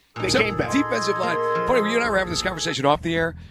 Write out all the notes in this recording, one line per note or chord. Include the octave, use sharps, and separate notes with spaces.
A#2 D#4 G#4 A4
D#5 C6 G#6
A#3
F3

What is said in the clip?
They So, came back. Defensive line. Funny, you and I were having this conversation off the air.